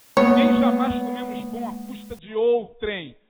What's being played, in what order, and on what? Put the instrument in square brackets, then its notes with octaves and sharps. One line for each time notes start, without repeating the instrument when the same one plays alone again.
[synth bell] G#3 A#3 [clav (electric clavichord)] B3 [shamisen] C#5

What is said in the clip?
nem jamais comemos pão à custa de outrem.